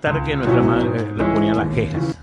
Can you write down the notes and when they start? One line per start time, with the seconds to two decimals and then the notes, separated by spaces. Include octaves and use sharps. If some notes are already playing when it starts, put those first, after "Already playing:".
0.07 C#2
0.45 B2 F#3 C#4 E4
0.82 G#2
1.19 E3 G#3 C#4 E4
1.57 D#2
1.94 C#3 E3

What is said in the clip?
tarde que nuestra madre eh, les ponía las quejas,